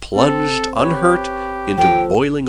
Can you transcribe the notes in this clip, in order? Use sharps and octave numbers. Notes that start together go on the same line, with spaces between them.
C4 A4
G4 B4 C#5
F3 A4 G5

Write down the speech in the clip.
plunged unhurt into boiling